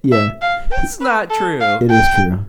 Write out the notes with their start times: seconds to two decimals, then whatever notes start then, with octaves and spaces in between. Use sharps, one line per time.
0.12 E5
0.42 F5
0.71 G5
1.01 B4
1.30 A4
1.61 F5
1.91 G5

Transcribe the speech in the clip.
Yeah, It's not true. it is true.